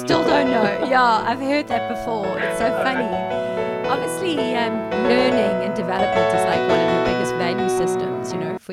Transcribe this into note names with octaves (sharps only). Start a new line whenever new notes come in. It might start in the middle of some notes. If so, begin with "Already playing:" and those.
Already playing: B2
F#3 B4 E5
F#3 B4 E5
F#3 B4 E5
F#3
F#3
F#3
A2
A2
A2
A2 C#5 F#5
A2
E3
F#3 A4 C#5
F#3 B4 E5
A2 B4 E5
F#3 C#5 F#5
F#3 E5 A5
A2 C#5 F#5
B2 B4 E5
F#3
A4 C#5
B2
E3 F#4 B4
E3
A2
F#3 E4 A4
A2
A2
F#3 F#4 B4
B2 A4 C#5
C#5 F#5
B2 B4 E5
F#3
B2
B2
A2 C#5 F#5
E5
A2 A4 C#5
F#3 F#4
B2 F#4 B4
B2 E4 A4
B2 F#4
B2 F#4 B4
B2
B2
B2 F#4
F#3
B2
A2
F#3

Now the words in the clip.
still you still don't know. Yeah, I've heard that before. It's so funny obviously um, learning and development is like one of your biggest value systems you know for